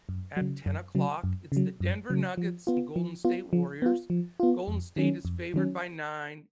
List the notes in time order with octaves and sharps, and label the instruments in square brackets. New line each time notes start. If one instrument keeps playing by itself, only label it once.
[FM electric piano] F#2
C#3 F#3
F#2
C#3 F#3
F#2
C#3 F#3
F#2
C#3 F#3
F3
B3 F4
F3
B3 F4
F3
B3 F4
F3
B3 F4
F2
D#3 F#3 C#4
F2
D#3 F#3 C#4